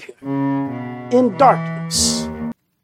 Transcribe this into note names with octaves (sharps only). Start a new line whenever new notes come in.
C#3
B2
E3
D#2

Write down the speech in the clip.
here. In darkness.